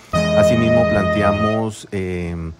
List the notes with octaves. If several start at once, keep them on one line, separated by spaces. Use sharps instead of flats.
F2 E3 G#3 D#5